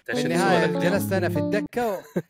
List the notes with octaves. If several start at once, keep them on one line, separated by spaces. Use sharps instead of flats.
B3
F3
A4
C#4
G#2
F3
D4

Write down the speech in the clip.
في النهاية جلست أنا في الدكة و...